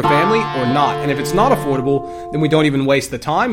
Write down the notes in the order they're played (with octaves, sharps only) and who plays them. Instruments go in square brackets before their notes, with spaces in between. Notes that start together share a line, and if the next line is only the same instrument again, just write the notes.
[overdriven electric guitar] D3 [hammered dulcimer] F4 A4 D6